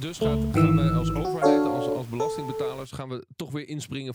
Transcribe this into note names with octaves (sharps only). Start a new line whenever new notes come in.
C#2 A3
G#1 D#3 E3 E6
F#4
D4 F#4 A4 C#5 F5
A4